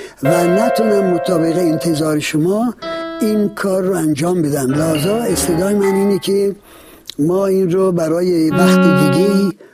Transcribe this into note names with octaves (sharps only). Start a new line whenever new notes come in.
A#4 C5 C#5 E5 F5
E4
A1 F3 G#3 D5 E6 F#6
D#3 B3 D#5 C#7 F7
E1 D3 F3 C#4 G4
G#3 G#4
G5 A5 C#6 D#6 B6 C7
F#3 C#4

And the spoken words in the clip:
و نتونم مطابق انتظار شما این کار رو انجام بدم. لازا استدای من اینه که ما این رو برای وقت دیگه ای